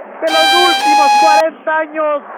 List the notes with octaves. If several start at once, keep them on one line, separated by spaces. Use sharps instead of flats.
G5
G#5